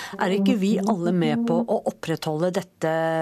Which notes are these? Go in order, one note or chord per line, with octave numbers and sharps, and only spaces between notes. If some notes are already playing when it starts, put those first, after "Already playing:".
G3
A3
G3
F#3
G3
A3
A3
A#3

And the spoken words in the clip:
er ikke vi alle med på å opprettholde dette